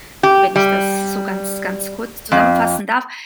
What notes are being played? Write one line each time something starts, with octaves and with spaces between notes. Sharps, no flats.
G4
G3
F2